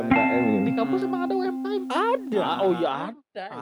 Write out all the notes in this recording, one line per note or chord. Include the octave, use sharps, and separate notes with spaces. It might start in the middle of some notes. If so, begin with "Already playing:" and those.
C4 F5 A5